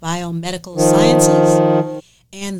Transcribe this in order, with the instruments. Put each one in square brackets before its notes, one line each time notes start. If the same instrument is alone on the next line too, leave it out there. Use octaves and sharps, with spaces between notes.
[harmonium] D#3 F3